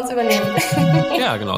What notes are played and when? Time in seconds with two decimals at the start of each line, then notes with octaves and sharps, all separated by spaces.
0.16 C#5 F#5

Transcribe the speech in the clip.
uns übernehmen. ja, genau.